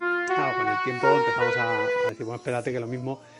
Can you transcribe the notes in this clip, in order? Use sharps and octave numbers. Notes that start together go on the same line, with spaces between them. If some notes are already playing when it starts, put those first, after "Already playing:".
Already playing: F4
F#4
F#4
A#4
B4
B4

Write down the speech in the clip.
claro, con el tiempo empezamos a, decir, bueno, espérate que lo mismo